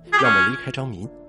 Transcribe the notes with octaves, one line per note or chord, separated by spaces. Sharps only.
G#4
G4
C#4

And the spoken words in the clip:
让我离开张民，